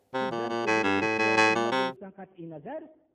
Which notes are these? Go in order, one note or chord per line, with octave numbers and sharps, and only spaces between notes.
C3
A#2
A#2
A2
G2
A2
A2
A2
A#2
C3